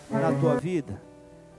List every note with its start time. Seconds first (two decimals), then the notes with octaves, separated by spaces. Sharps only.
0.11 C#3 A3
0.26 B3
0.41 B3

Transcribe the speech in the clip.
na tua vida?